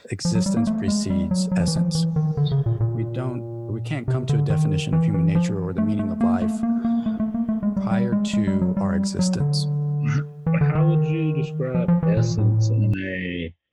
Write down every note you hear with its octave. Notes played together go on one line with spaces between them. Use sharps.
F3
F#3
G3
A#3
A3
G#3
G3
F#3
F#3
F3
E3
F3
E3
D#3
D3
C#3
A#2
A#2
C3
D3
D#3
E3
E3
F3
A3
A3
A#3
A3
A#3
A#3
A3
A3
A#3
A3
G#3
G3
G3
G#3
G#3
G3
F#3
G3
F#3
D3
E3
D3
D#3
F3
F3
E3
A#2
A2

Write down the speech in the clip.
existence precedes essence. We don't we can't come to a definition of human nature or the meaning of life prior to our existence. Mm-hmm. How would you describe essence in a